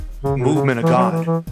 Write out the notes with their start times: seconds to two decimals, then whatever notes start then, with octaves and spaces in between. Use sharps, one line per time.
0.24 C#3
0.39 B2
0.54 C#3
0.83 E3
0.96 F#3
1.11 E3
1.26 E3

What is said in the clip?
movement of God.